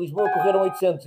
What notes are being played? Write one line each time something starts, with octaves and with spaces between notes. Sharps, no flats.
F#5
G#5
G5
D#6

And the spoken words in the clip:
Lisboa correram 800.